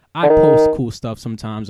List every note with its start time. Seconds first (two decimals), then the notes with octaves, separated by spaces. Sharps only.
0.23 D3
0.30 D#3